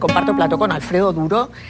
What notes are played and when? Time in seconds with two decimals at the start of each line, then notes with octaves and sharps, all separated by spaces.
0.09 C#4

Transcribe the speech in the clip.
comparto plató con Alfredo Duro,